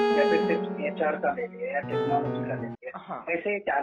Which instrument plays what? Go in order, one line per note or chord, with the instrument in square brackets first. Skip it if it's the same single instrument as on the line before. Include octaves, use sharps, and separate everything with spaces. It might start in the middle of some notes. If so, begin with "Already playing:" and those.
Already playing: [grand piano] A#3 [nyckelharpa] G#4
[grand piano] A3
G3
F#3
B2
[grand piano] C3 [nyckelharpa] A4
[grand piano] C3
B2
B2
A#2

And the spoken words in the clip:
या फिर सिर्फ़ एच का ले लिया या टेक्नोलॉजी का ले लिया हाँ। ऐसे चार